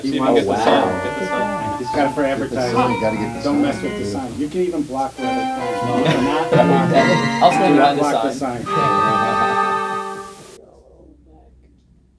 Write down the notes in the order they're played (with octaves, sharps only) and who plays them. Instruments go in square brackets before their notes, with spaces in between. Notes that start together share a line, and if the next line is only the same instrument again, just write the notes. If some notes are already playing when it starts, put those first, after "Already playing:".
[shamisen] C#4 A#4 E5 [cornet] D4
[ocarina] A5
[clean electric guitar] F#3
B4
A#4
D2
A#2
C#4
A#2
F#3
G#3
[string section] C4 G5
F4 B4
[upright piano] F3
[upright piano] C#3 A#3 [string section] A#5 C6 B6
[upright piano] D3 G5 D#7 [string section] E3
[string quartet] G3 A4 [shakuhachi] G4 [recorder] D#6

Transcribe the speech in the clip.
See if you oh, can get the sign. Get the sign. He's got it for advertising. Got to get the sign. Don't mess with the sign. You can even block Rabbi Klein. No. Do not block. I'll Do stand not behind block the the sign. sign.